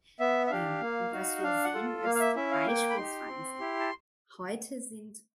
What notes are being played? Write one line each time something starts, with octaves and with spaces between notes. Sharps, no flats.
B3 E5
E5
D4 G4 F5
A#3
D#4 F#4
D4 F5
F#5
F4 A4
A#3 F5
F5
E5
C#4 E4 E5
F5
A#3 G5
B5
D#4 G4 C6
C4
E4 G4
A5